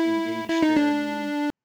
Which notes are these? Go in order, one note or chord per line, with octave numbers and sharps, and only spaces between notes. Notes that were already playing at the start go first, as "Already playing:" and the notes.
Already playing: E4
E4
D#4
D4